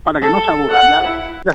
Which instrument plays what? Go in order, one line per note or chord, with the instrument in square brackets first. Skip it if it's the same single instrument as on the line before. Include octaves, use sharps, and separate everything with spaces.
[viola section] A4
F#5
E4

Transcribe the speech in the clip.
para que no se aburran. Ya, ya